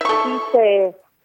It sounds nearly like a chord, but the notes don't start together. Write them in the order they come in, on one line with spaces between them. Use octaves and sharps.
E5 C#6 A4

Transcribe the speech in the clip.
Diese